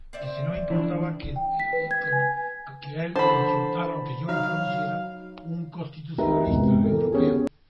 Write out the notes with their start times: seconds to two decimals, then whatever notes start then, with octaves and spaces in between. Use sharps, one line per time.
0.13 C4 D5 E5
0.70 E3 D4
1.36 G5
1.60 B6
1.73 B4
1.91 G#6
2.13 G#5
3.16 D3 E3 C5 A5 B5
4.29 F#3 D#4 F5 F6
6.18 D#4 G4 A#4 B4 E5 A#5
6.46 E1 G#2 C3
6.84 A4 A#4
7.12 B3 C#4 G4 G#4